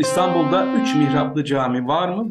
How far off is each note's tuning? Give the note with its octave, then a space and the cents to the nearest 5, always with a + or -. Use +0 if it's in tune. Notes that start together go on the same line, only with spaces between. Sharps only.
C4 +0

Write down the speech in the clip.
İstanbul'da 3 mihraplı cami var mı?